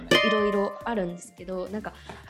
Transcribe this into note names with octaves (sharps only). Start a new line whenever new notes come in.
D5 D#5 C6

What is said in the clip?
いろいろあるんですけどなんか